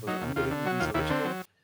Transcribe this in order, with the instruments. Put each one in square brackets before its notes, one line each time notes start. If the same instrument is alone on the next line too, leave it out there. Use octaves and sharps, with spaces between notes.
[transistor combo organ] F#3 D#4
D#2
D#2 F4
D3
F#3 F#4
D#2 F4
D#2 E4
D3 C4
F#3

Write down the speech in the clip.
Wollte unbedingt in diese Richtung